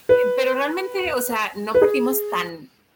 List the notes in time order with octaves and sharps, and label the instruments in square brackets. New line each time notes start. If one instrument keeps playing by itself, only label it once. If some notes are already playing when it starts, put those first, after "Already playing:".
[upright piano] B4
B4
G#4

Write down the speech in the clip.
pero realmente, o sea, no perdimos tan